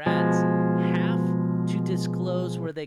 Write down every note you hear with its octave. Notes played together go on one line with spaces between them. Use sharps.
B2 F3 G#3